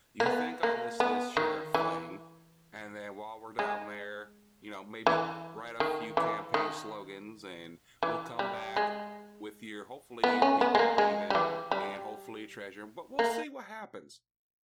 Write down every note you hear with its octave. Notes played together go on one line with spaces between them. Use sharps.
A#3
B3
A#3
B3
D#3
E3
G#3
E3
D#3
E3
D#3
E3
G3
G#3
B3
C#4
B3
G#3
A#3
G#3
G3
E3
G3
A#3